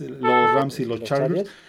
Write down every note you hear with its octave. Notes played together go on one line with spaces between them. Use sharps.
A4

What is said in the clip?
los Rams y los, Chargers.